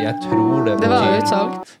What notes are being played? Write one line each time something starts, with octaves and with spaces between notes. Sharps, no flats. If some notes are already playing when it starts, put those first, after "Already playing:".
Already playing: D4
F#3
E4
A3
G2
D4
F#3